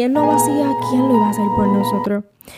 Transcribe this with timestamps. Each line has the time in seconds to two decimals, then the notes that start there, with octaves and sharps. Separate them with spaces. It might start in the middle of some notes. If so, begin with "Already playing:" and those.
0.15 A#2 G#3 B3 A#5
0.23 G#5
0.31 A#5
0.81 A#2 G#3 B3 B5
1.14 A#5
1.49 A#2 G#3 B3
1.65 B5
1.81 A#5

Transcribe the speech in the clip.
Él no lo hacía, ¿quién lo iba a hacer por nosotros?